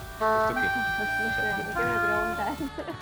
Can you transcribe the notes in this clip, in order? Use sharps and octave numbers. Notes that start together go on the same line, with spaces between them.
A3
G5
F4